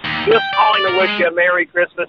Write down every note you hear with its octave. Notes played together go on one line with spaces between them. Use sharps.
D#2
G5
D5
D5
A#4
G#3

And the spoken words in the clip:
just calling to wish you a Merry Christmas.